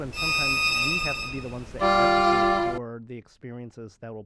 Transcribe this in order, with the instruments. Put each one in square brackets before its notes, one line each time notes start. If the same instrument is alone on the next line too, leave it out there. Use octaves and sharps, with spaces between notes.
[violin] D#6 E7
[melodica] G3 D5 [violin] F4